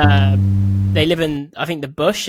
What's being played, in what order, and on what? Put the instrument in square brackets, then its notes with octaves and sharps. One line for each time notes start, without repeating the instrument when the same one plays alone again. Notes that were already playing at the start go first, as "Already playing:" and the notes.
[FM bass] G2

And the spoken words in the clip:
uh, they live in I think the bush.